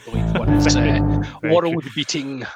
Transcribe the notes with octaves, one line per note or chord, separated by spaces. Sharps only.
A1
G#1 D3